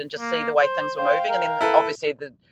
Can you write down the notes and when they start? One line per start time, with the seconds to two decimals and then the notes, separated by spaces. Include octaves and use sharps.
0.17 A#3
0.61 C5
0.97 C5 F5 G5
1.29 A#4
1.61 E4 A4 B4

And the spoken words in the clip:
and just see the way things were moving, and then obviously the